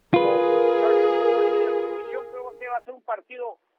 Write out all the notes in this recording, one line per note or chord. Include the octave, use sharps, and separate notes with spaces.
F4 G#4 A#4 B4